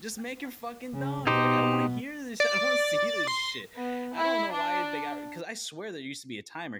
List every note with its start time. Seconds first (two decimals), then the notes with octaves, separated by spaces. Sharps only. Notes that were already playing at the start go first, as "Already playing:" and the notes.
0.93 C#3
1.27 B2 B3 D#4 G4 C5
2.40 D5
3.27 C6
3.76 B3
4.13 E4
4.51 D4